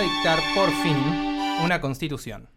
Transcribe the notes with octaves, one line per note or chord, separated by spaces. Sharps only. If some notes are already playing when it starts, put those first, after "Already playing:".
Already playing: D4 G4 A5 C#6
G5 B5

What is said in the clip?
dictar por fin una constitución.